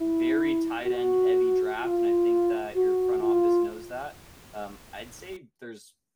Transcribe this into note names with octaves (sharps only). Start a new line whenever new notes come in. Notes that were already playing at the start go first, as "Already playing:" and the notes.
Already playing: E4
F#4
F4
F#4
F4